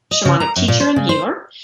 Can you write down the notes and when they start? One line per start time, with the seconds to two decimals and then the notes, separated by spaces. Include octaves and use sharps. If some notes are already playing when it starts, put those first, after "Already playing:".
0.11 D#5
0.25 C#3
0.40 A#5
0.56 F#2
0.68 A#2
0.80 C5
0.96 C#3
1.09 C5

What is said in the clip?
shamanic teacher and healer.